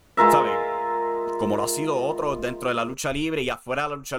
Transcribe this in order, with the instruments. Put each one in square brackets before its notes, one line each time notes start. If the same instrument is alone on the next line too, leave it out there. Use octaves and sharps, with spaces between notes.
[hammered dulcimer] G#3 F4 A#4 E5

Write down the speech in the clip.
¿sabe? Como lo ha sido otro dentro de la lucha libre y afuera de la lucha